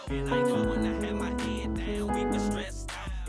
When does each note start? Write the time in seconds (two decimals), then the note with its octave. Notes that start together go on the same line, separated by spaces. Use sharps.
0.10 C#3
0.31 B3 B4
0.54 A2
0.76 A2
0.98 G#3
1.20 B3
1.42 A2
1.64 A2
1.87 G#3
2.08 B3 G#4
2.30 G#2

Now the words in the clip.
And I ain't the one to have my head down, weeping stressed out.